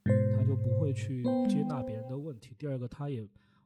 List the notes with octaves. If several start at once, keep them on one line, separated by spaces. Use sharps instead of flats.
G#2 B2 C5
B3 C5 G5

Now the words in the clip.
他就不会去接纳别人的问题；第二个他也